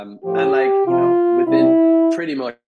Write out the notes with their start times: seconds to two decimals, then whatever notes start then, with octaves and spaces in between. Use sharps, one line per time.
0.25 A2 F3 G4
0.86 C3 F3 F4
1.47 C3 G3 E4